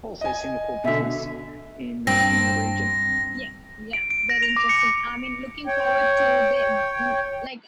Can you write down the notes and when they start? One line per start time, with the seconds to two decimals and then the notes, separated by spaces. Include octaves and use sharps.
0.21 D#5 G#5
0.84 B2 D3 E5
2.07 G2 C4 A#6
3.93 D7
4.10 D7
4.29 A#6
4.43 F7
4.56 D6
4.69 C#7
5.67 C#5 G5